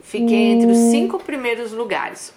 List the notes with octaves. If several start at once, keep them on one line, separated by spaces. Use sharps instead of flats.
A#3